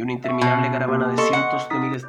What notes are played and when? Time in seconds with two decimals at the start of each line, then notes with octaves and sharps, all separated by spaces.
0.24 E5 C#6
0.41 B2
0.88 A#3 G4
1.18 A4 D#5 C6 C#6
1.33 F#5
1.70 D#4 D#6 B6